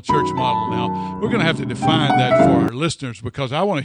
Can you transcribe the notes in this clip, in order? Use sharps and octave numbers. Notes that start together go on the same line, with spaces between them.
F#2 D#3 F#3 B5
A5
F#2 D#3 F#3
E1 D2 C3
E1 D2 C3 G5
F#5
E5
F#1 F#2 C#3 E3 G3 F5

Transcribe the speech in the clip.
church model. Now we're going to have to define that for our listeners because I want to